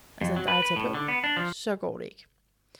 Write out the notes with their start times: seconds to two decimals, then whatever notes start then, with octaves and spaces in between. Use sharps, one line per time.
0.21 F2
0.36 F#3
0.48 B4
0.62 B4
0.76 A2
0.94 D3
1.08 B3
1.24 D4
1.37 F3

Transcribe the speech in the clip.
altså dig og terapeuten, så går det ikke.